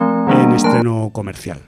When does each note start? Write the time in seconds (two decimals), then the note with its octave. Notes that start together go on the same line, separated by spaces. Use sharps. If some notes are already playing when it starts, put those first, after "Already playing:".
Already playing: F3 A3 C4 A#5
0.27 D#3 G3 A#3 D4
0.64 F3 A3 A5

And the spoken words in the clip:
en estreno comercial.